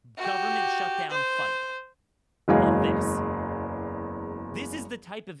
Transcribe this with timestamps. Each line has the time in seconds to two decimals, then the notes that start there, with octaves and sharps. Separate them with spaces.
0.17 F#4 G4
1.10 C5
2.48 F#1 E2 F#3 G#3 G#4 F5